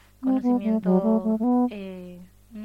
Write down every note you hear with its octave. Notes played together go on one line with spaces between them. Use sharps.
C4
B3
A3
F#3
A3
A3
A3
B3